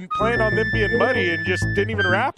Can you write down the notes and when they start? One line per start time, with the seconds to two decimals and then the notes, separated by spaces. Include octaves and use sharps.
0.11 D#6
0.21 C2 C3
0.31 A6
0.36 B1 B2
0.52 A#1 A#2
0.73 A1 A2
0.94 G#2
1.15 G2
1.30 G#2
1.46 G2
1.62 A1 A2
1.78 G#2
1.93 G2
1.98 G6
2.09 A2